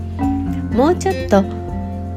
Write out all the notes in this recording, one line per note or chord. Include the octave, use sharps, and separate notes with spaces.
A3 C#4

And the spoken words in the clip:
もうちょっと